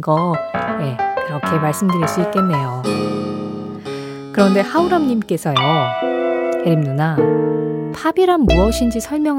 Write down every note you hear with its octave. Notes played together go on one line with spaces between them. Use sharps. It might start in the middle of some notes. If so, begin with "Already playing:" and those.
C6
E5
B1
A3
G4
C5
F#2
C6
G#1
G#3
E6
B5
A#1 G#2 D3 D5 C#6 D#6
C#3
B3 C#4 G#4 B4
C#2 E3
E5 F#5 B5 D6
C4 F4 B4
D#3 A#3 A4
B1 E5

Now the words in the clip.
거, 예, 그렇게 말씀드릴 수 있겠네요. 그런데 하우람님께서요, 혜림 누나, 팝이란 무엇인지 설명